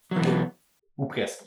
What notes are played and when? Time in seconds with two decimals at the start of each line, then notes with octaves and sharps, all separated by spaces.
0.11 F#3
0.16 E3
0.21 B2
0.25 B3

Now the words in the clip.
OK. Ou presque.